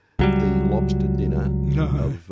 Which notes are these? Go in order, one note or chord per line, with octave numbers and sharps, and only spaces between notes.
C#2 F#3 G3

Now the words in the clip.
the lobster dinner No. of